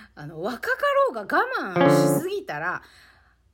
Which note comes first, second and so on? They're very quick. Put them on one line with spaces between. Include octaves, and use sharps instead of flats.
F3 C#4 D3